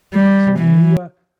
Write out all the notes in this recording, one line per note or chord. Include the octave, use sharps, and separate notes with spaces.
G3
E3